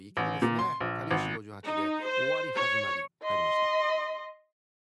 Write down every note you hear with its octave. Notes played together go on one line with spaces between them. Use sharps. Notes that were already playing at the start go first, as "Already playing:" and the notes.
A1
A#2
C6
A#1
G#1
D#4
C5
C#5
D#5 C6